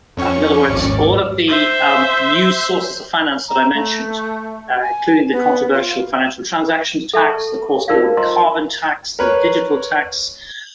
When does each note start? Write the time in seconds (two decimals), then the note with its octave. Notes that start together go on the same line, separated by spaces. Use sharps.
0.17 F2 C#4 C#6
0.67 G#1 D#2 D5
1.48 C5 E5
3.49 A#5
3.74 A3
4.82 G#5
5.32 B3
5.73 F4
7.14 A4 E5 A5 C#6
7.88 D#4 F4 A#4 C5 D5 F5
8.17 C5 D#5 A#5 C6
9.19 A#4 B4 C#5